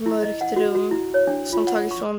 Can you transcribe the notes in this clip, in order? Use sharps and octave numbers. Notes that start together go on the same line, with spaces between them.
E4
D#5
F#5
F#4
F#4
E4
C#5
D4
F4
F#5
C#6